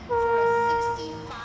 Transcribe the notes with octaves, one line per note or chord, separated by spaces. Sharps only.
A#4